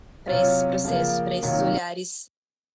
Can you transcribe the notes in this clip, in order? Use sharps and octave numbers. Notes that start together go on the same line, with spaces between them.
C3 F#3 C#4 F4
C#3 F3 A#3
C3 D#3 F#3 A#3 F4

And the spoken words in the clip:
para esses processos, para esses olhares